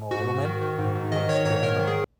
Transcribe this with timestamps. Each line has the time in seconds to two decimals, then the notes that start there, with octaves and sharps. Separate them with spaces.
0.11 G#2 F#4
0.28 G#2
0.45 D#3
0.62 D#3
0.78 G#2
0.95 G#2
1.12 D#3 D#5
1.29 D#3 C#5
1.45 G#2 C#5
1.63 G#2 A#4
1.79 D#3
1.87 G#4